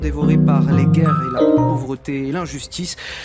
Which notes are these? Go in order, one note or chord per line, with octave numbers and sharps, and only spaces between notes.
C2
D#3 F#3 B3
G#2 D#3 F3
D#6 E6
D4 D#4 A#4 C5 D5 D#5
B2 A#5